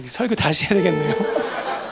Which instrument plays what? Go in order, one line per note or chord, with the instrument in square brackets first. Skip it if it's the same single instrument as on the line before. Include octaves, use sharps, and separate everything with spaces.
[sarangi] A4 [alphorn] A#4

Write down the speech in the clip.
설교 다시 해야 되겠네요.